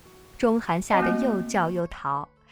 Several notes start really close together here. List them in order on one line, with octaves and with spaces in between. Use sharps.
D#5 C4 F#4 A3 A#3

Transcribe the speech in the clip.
钟涵吓得又叫又逃。